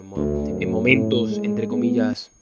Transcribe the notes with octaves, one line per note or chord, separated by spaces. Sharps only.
D2
F#2
A2
G#3
B3